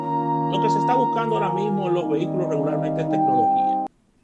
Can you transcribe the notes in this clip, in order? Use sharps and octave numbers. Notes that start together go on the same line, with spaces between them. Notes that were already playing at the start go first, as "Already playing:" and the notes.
Already playing: D#3 A#3 C#4 F4 A#5
D#3 A#3 F4
G#5
D#3 G3 C4 D#4
F5
G3 C4 D#4 G5